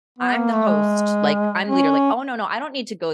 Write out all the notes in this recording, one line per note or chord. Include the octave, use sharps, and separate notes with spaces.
B3
A#3
A3
G#3
C#4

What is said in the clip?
I'm the host, like I'm leader, like, oh no, no, I don't need to go